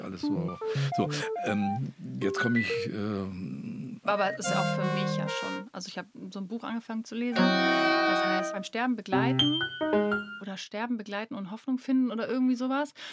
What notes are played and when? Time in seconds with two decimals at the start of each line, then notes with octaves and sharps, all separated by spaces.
0.23 D4
0.36 E3
0.48 D6
0.61 A4
0.75 C#3
0.92 F5
1.06 D3
1.22 A4
1.36 F5
1.48 G5
1.61 G5
2.22 G4
2.38 F#6
2.56 B6
2.70 A#4
4.14 D#5
4.44 D#3 G3 C5 F5
4.81 F#4
5.27 A#4
7.36 F#3 C4 E4 F#4 C#5 D#5 G5
9.12 C3
9.39 G7
9.61 F#6
9.81 D#4
9.93 G#3
10.12 F6